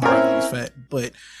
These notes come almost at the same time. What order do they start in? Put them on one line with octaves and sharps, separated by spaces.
C#4 A#4 C4 E4